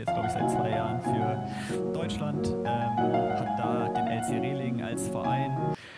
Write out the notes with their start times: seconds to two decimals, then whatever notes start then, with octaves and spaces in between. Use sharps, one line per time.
0.07 F2 F5
0.23 F#5
0.36 F#5
0.39 C3 F#3 C4 D#4 G#5
0.56 F#5
0.72 F2 F5
0.89 F#5
1.04 C3 F#3 C4 D#4 G#5
1.21 F#5
1.37 G#2
1.69 F#3 A#3
2.02 G#2
2.34 F#3 A#3
2.65 G#2 G#5
2.81 G#5
2.97 F#3 A#3 D#4 F#5
3.14 F5
3.30 G#2 F#5
3.46 G#5
3.62 F#3 A#3 D#4 F#5
3.79 G#5
3.94 A#2 F#5
4.07 F5
4.19 F#5
4.28 F#3 C#4
4.60 A#2
4.92 F#3 C#4
5.24 C3 G#5
5.56 D#3 F#3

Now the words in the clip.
jetzt, glaube ich, seit zwei Jahren für Deutschland. Ähm, hat da den LC Reling als Verein,